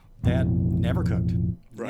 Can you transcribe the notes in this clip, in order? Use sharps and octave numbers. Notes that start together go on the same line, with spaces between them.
A1 F2 B2 E3